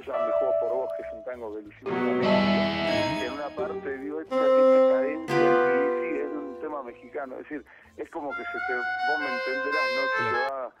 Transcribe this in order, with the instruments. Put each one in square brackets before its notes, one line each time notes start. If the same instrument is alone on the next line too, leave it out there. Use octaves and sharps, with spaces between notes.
[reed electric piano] D5 E5
[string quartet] B2 F#3 [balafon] G4
[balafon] G3 D#5 A5 [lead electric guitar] E4 G#4 [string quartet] E5
[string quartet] D#4 G#6
[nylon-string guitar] G4
[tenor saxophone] C4
[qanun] B3 F4 G4 B4
[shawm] F5
F#5
F#5
C5
C5
A4
G#5